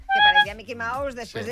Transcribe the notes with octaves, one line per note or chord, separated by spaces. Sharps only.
G5
G#5
G#5